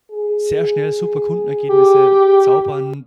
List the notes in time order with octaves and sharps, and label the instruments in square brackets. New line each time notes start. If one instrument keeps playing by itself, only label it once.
[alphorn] G#4
[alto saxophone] G4